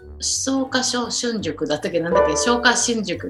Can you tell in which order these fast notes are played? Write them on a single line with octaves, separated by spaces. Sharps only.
B4 D5 A4